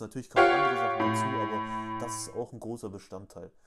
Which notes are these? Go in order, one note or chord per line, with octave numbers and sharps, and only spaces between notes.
F4 G4 C#5 F5 F#5
A2